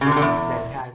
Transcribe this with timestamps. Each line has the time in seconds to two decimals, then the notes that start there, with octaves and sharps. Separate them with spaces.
0.01 C#3
0.06 D3
0.11 C3
0.17 D3
0.22 E2